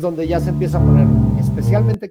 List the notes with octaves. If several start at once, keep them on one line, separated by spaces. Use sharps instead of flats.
D2
D2 A2
C2
A#2